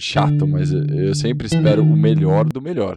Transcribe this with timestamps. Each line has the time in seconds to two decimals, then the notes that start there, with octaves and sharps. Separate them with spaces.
0.16 D3
1.52 E3
1.59 D#3
1.67 D3
1.74 D#3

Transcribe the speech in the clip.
chato, mas eu sempre espero o melhor do melhor.